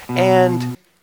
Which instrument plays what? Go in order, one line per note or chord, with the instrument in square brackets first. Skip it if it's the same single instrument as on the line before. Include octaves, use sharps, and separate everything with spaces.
[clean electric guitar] B2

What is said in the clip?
And